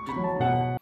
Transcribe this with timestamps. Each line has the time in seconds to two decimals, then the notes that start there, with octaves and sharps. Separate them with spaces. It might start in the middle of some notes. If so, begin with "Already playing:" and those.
Already playing: C#6
0.09 B5
0.16 F#3
0.24 A5
0.40 B2 F#5